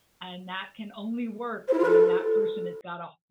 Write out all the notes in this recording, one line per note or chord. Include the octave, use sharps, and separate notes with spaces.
C5
E4
F4
B4
A4